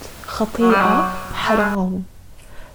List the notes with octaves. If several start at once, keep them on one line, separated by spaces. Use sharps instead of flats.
F#3
G3
F#3
A3
G#3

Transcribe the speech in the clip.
خطيئة حرام.